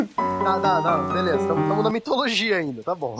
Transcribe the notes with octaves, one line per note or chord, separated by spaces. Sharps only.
F#2 B5
G3 B5
D#3 A#5
F#2 D6
F#2 D#6
G3
D#3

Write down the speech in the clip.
Tá, tá, não, beleza, tamo, tamo na mitologia ainda, tá bom.